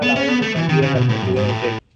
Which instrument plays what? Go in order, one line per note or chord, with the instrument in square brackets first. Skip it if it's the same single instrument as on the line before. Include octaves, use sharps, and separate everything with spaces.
[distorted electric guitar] B3
C#4
B3
A3
E3
D#3
C#3
B2
A2
F#2
G#2
A2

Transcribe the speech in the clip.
a la ONU también al presidente